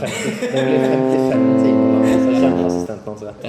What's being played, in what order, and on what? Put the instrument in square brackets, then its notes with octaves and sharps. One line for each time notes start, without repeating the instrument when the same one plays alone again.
[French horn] C3
[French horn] A2 [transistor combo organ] C4
[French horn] F2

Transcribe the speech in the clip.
50, det blir 55 timer lang, så jeg kjenner assistenten hans rett.